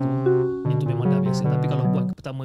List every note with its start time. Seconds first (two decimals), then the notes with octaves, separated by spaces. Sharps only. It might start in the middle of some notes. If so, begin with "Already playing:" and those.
Already playing: C3 C#4
0.26 F#4
0.65 B2 D3
0.86 A#2
1.05 C#3 F#3
1.26 C3
1.44 B2 D3
1.85 F#3